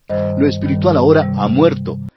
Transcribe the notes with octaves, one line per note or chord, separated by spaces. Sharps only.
G2 D#3 G3 C5 D#5
G2 D#3 G3
C3 G3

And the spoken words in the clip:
Lo espiritual ahora ha muerto.